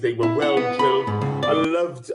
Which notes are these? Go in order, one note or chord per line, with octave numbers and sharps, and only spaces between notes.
E4
F#5
B3
B5
G#2
C#2
D5